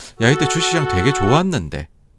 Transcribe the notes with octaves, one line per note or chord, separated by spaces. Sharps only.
F#4 A4